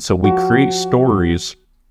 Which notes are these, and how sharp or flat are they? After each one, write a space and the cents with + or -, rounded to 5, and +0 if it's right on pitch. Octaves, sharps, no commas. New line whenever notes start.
F3 +30 F#4 +20 F5 +20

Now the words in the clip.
So we create stories